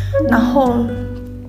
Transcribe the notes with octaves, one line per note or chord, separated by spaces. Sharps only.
C#5
D#4
B3